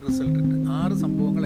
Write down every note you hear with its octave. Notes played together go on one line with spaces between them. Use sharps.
C4
D#3
C4
C4
G3
D#4
G3